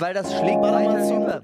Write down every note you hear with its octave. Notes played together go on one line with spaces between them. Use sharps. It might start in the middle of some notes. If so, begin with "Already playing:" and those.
F#2 D#3 G#3 F4